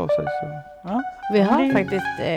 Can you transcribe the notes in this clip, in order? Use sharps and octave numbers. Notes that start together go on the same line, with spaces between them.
D5
F#5
F#5
G5
G#5
F2 C#3 F#3 G#5
F#5
G5
G#5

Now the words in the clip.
av sig. Så. Ja. Vi Ja, har det- faktiskt, eh,